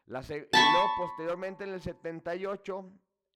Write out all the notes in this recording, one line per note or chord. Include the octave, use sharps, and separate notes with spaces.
A5 B5 C#6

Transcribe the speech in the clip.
y luego posteriormente en el 78